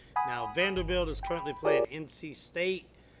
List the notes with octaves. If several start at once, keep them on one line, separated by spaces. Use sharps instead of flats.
F#5 G#5 B5 D#6
G1
G5 B5
F4 G4 G#4 A#4 C#5 D5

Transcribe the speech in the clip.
Now Vanderbilt is currently playing NC State,